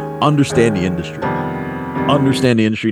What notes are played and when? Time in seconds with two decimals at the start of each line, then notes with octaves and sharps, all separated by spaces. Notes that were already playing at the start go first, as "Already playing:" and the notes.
Already playing: D#2 D#3 G#3 C#4 G#5
0.50 D#2 D#3 G#3 C#4
1.22 F2 C3 D#3 G3 B3 A5
1.95 F2 C3 D#3 G3 B3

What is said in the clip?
understand the industry. Understand the industry.